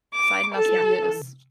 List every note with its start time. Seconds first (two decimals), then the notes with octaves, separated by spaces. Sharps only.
0.13 D6
0.54 A4